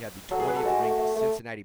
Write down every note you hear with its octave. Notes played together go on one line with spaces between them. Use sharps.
F#3 A4
G#4
F#3 B4
A4
G#3 F#4
A3
A3
A3